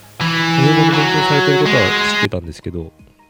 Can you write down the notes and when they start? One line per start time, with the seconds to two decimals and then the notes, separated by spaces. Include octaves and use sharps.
0.21 E3
0.94 F#3
1.66 G#3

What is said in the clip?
英語の勉強されてることは知ってたんですけど